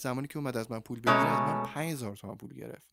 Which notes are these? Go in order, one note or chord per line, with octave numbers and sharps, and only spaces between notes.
B2 G#3 A3 C#4 C#5 A#5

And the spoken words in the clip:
زمانی که اومد از من پول بگیره از من 5000 تومان پول گرفت.